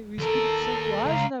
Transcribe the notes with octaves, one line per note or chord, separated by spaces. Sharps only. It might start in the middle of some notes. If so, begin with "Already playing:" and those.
D#2 A4 A#4
C#2 F5 A#5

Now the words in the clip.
e o Espírito Santo age na